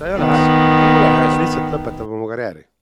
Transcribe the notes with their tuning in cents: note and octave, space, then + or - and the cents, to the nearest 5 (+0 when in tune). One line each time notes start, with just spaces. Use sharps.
D#3 +0 B3 +0